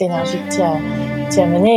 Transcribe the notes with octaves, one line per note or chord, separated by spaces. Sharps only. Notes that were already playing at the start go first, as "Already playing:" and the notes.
G2 F3 C4
D4
D2 C3 F3 D4
G2 E3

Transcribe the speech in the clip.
l'énergie que tu as, as mené.